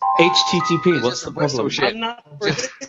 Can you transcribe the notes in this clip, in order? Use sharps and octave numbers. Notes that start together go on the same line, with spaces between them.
G5 A5 B5 C6
D#6 B6
F#6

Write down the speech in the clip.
HTTP. What's the problem? shit. I'm not Just